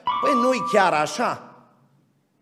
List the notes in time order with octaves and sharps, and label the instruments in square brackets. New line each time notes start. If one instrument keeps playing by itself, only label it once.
[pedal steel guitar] B5 C#6 D6